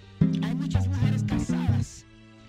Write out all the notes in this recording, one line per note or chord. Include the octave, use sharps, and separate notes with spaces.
E3 G3 G#3 C4
F#2
A2 D3 G#3
D#1 A#1 A3 D4
F3 B3
G2 C3 A#3